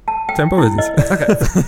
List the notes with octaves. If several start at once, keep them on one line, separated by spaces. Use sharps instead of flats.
A5
G5
E4
D#5
D5
D5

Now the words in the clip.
chciałem powiedzieć. Okej.